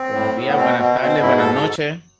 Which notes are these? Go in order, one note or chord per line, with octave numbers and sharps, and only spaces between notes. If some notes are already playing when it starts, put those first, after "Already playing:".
Already playing: C4
A2
A2
B3
B2 C4
B2
B2 C4
G#2 E4
A4
G#2
A4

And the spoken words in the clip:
Buenos días, buenas tardes, buenas noches.